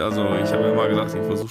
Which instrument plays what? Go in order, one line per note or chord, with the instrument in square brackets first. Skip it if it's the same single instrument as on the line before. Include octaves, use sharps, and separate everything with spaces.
[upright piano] G#2 [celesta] B4 D5
[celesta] C5
[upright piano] E3 [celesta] C5
[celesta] C5 E5
[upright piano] A3 [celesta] B4 D5
[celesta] B4 D5
[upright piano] D4
[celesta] C5
[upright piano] E3
A3